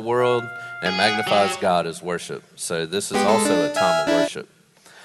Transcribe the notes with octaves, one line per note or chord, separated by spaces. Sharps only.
F5
G#4
F#5
F#3 G4
G#3 B3 G4
G#3 A4
D4
E5 G#5 F6
D4 E4